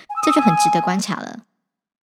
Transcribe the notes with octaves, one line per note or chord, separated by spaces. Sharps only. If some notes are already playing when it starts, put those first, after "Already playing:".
G#5
E6
D#6
E6
G#5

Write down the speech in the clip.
这就很值得观察了。